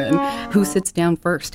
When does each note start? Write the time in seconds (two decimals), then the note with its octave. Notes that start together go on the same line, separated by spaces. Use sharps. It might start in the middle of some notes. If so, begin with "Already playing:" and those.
Already playing: C#5
0.08 C#4
0.30 A#3
0.51 D3